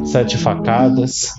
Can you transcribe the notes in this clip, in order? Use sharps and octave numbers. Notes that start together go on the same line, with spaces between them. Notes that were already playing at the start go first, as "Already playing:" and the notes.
Already playing: D2
G#3
E3
G#3
C3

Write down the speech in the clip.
sete facadas,